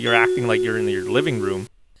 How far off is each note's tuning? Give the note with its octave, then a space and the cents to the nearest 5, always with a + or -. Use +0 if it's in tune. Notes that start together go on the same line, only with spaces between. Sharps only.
F#4 -15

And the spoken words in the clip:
you're acting like you're in your living room."